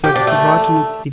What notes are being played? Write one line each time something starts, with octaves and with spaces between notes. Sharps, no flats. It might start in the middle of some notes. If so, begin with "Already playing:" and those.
G4
D4
A3